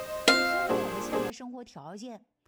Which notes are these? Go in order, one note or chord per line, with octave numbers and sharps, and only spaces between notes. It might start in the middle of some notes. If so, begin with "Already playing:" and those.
Already playing: C5 D#5
C4 F4 C5 D#5 F5
A#2 G3 D4 G#4 C5
A#2 G3 D4 G#4 C5